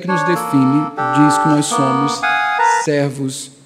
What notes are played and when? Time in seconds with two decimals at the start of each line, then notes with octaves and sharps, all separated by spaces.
0.08 D4 C#5
0.35 A#3 A4
0.97 D4 G4 A4
1.71 A#3 B3
2.23 F5 F#5 G#5 D#6
2.59 A#4 B4 A5 A#5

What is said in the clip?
que nos define diz que nós somos servos